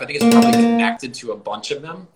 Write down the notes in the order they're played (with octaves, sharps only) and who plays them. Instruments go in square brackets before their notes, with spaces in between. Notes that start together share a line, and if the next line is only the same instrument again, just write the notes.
[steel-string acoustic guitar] A#3
A#3
A#3
A#3